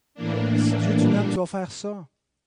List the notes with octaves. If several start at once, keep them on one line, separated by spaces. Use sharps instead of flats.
A2 E3 A#3 D4
A#2 G3 D4